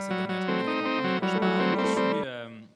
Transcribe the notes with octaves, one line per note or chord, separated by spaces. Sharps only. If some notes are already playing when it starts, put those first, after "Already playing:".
Already playing: G3
F#3
F#3
A3 C4
D#4
C4
F#3
F#3 G3
A3
F#3 G3
A3 C4
G3
C4
A3
G3 C4